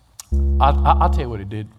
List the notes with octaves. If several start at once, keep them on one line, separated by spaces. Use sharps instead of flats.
C#2